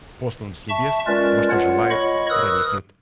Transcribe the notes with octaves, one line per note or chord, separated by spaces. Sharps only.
E5 A5 C#6
G#3 C#4 F4 A#4 B4 D5
F4 C#5 F#5
C#5 D#5 B5 C#6
A#4 B4 D#6 E6 F#6